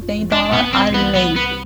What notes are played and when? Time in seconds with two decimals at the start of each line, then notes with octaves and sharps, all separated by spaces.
0.33 D4
0.54 B3
0.74 C4
0.94 B3
1.15 B3
1.36 B3